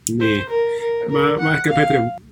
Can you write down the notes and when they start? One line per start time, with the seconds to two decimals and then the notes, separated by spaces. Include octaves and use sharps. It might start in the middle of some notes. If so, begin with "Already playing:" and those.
0.20 C5
0.50 A#4
0.80 A#4
1.09 A#4
1.39 F#5
1.69 F5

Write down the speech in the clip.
Niin. Mä, mä ehkä Petrin,